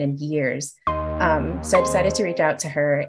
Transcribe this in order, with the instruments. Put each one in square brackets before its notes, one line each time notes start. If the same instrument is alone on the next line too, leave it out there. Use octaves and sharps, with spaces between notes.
[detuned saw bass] D#2 [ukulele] D#4 D#5 [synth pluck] C6
[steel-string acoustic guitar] C4 G#4 A4 [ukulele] D#5 [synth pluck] C6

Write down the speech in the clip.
in years. Um, so I decided to reach out to her.